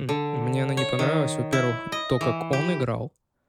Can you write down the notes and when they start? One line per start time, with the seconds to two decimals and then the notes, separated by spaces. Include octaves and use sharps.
0.09 D3
0.77 C#5
0.99 D#3
1.53 E4
1.92 D#5
2.21 E3
2.53 G4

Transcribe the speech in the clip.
М-м. Мне она не понравилась. Во-первых, то, как он играл,